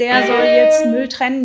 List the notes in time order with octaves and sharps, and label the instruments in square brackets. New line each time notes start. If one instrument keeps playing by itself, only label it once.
[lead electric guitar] G#3
G4
A#3
D#4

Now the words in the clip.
Der soll jetzt Müll trennen.